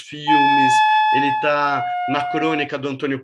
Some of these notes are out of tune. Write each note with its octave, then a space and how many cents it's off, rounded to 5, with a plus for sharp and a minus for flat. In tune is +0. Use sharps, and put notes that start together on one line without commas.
A5 -40
F5 +45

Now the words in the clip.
filmes, ele está na crônica do Antônio